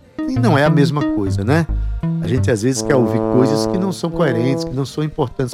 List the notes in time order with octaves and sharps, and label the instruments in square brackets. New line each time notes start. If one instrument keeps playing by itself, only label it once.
[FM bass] D#4
A#2
E3
D#4
G2
G#1
E3
G2
[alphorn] A2
E3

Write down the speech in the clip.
E não é a mesma coisa, né? A gente às vezes quer ouvir coisas que não são coerentes, que não são importantes